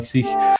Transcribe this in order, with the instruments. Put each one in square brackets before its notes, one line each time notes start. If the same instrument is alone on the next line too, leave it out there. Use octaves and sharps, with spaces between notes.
[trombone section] D2 D3 A3 G4